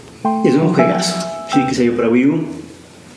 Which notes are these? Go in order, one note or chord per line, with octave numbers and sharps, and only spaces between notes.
A3 G5 C6
F3 F#3
E5 G#5 E6
B3 G5 E6